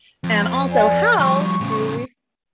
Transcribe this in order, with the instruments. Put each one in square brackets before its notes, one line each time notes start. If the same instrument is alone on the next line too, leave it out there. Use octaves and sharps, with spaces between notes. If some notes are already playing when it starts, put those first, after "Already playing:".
[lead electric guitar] F2
[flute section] D5 G#5
[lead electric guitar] F3 G3 [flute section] C#6
[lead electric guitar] A2 C#3